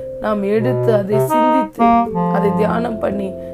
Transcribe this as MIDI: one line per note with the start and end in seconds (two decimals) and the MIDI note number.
0.54 0.98 47
1.11 1.24 48
1.30 1.62 63
1.79 2.01 58
2.12 2.85 53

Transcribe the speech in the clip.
நாம் எடுத்து அதை சிந்தித்து அதை தியானம் பண்ணி